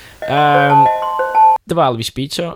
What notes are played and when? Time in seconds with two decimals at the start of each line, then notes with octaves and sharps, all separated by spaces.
0.22 D#5
0.37 C6
0.55 C5
0.70 A5
0.86 D#5
1.02 C6
1.19 C5
1.35 A5